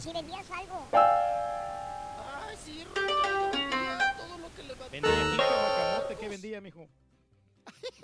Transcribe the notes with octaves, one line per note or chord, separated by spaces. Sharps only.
D5 F5 G5 G#5 E6
G4
D5
G4
C#4
C4
G5
D#2 D#3 A4 A#5 E6 F#6
A4 C5 C#5 D#5 G5 F6